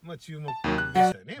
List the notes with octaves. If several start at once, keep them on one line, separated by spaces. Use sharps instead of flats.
A5
D#2 D#3 F#3
F#6
F#3 D5 F#5